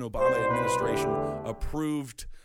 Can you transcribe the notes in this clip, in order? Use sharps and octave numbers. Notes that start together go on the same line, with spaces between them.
C2 B2 G3 C5
B4
E2 D3 A3 G4